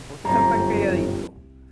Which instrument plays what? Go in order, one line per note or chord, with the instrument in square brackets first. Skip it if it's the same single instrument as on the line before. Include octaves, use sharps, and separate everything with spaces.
[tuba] G1 [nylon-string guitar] F#2 C4 [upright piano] A#5